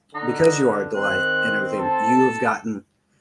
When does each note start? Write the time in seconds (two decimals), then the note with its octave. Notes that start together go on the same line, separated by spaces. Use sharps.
0.14 D3 D#4
0.95 D#3 C4 F#6
1.78 A4 A5